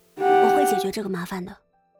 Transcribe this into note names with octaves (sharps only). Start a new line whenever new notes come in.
G4 F#5